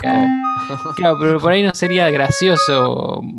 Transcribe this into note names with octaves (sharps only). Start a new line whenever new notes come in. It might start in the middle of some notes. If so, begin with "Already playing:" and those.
C4
D#6
C#5
D#6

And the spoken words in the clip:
Claro. Claro, pero por ahí no sería gracioso,